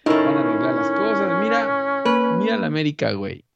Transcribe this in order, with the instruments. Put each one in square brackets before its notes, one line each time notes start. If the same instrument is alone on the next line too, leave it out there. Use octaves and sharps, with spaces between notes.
[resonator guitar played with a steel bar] A2 D#3 [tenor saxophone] C#4 [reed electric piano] D#4 E4 A#4
[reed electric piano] A#3 [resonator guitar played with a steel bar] B4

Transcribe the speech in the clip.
van a arreglar las cosas. Mira, mira la América, güey.